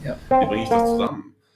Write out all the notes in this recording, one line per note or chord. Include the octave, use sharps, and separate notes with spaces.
C4
A#3